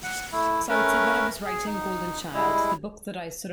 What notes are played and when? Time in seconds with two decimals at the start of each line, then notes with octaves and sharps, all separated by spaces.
0.03 F#5
0.32 A3 E4
0.69 A3 C#4 A#4 B4
1.45 G#4
1.66 D#4
2.34 G3 G#3 E4